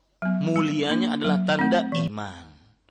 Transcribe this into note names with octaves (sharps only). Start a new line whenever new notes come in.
F#3 B3
G3
A#3 D4
F#3
A3 C4
E3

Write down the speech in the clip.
mulianya adalah tanda iman.